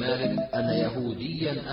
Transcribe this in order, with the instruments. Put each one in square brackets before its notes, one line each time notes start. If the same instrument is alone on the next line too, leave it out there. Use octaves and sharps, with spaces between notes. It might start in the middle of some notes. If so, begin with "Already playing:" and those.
[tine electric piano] B4
D#3 G#3 B3 D#4 D#5
E5
E5
E3 G#3 D#4